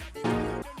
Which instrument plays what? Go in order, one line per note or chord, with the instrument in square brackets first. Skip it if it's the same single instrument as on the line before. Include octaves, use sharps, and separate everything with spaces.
[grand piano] A4
[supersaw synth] A#2 F3 A#3 D#4 [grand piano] F#4 G#4